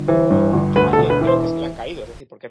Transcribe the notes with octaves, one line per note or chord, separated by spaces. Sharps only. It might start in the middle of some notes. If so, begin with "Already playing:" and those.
Already playing: G1
E3
G2
G1
D2 B4
A4
E1
B4
E3
C5